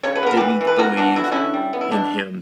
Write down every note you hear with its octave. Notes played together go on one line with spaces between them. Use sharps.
C#3 C#5
B4
B3 A#4
E3 G4 B4
E3
B4
B3 F#4 A#4
E3 D4 F#4
D3 E4
F#4
D3 C#4 E4
G3
B3
E4
B2 D4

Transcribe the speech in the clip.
didn't believe in him.